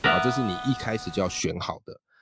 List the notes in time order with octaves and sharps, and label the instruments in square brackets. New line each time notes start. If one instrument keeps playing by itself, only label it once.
[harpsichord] B3 B4 [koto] A#4 D5 E5